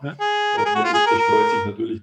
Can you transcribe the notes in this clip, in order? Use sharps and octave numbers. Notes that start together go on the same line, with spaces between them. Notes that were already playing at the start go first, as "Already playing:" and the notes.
G#4
A#4
G#4
F#4
F4
G#4
A#4
A#4